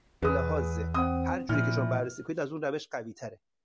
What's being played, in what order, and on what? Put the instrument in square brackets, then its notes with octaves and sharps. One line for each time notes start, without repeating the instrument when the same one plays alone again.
[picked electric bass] E2 [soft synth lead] G#4 [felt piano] B4 D#6
[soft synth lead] C4 [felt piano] F#5 D#6
[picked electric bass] A#2 F3 [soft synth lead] E4 [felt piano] F6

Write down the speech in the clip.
به لحاظ هر جوری که شما بررسی کنید از اون روش قوی تره.